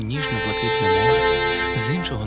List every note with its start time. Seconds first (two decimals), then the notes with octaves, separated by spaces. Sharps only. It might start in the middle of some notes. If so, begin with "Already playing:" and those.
0.16 C4 A4